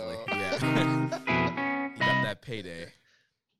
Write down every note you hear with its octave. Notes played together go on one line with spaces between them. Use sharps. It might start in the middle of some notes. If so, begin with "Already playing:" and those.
G4
C3 D#3 D#4
F2 B2 E4 G#4 B4
B3 C#4
C2 D#5 B5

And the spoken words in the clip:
So. Yeah, he got that payday.